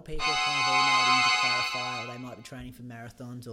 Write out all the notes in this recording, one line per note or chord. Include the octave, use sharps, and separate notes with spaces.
F#5 G#5 C6 D#6 E6 F#6